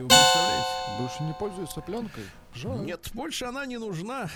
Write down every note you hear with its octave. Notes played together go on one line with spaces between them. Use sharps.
C5 F#5 A5